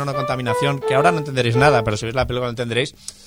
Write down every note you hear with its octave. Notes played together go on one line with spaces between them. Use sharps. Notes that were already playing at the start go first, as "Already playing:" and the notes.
D5
B4
A4
A4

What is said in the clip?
o no contaminación, que ahora no entenderéis nada, pero si veis la película lo entenderéis.